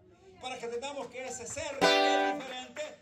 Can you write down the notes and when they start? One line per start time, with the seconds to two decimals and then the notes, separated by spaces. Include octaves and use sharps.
1.82 B3 D4 G4 B4 E5